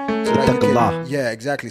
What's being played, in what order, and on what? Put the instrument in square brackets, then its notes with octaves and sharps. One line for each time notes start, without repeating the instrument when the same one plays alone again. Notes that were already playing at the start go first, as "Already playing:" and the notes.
Already playing: [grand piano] C#4
A3
[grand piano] G#3 [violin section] A#4
[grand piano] B3
[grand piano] B3 [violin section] B4
[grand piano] E3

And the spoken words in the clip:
So that you can, Ittaqullah. yeah, exactly.